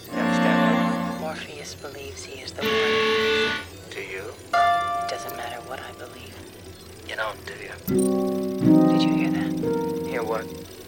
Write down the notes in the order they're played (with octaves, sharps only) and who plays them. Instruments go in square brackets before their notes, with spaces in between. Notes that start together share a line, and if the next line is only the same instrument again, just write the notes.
[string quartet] F3 A#3 C4 D4 C#5
[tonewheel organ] A3 A4 [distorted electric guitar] D4 C#5
[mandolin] D5 F5
[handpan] G3 C4 F#4
E3 F#3 C4 D#4
B3 A#4